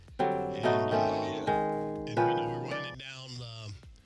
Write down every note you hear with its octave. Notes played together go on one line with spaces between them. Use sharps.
D3 F#3 G3 C4
B2 A3 D#4 F#4
D#3 A3 C4 C#4
D#3 G#3
D#3 F3 C#4 B4
D5